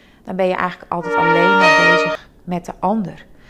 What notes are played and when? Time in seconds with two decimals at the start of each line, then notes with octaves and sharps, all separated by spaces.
1.03 D4 A#4
1.60 D#5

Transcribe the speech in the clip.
dan ben je eigenlijk altijd alleen maar bezig met de ander.